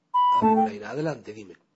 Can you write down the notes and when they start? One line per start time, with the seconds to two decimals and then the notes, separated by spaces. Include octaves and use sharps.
0.14 B5
0.42 A3 A5
0.56 G5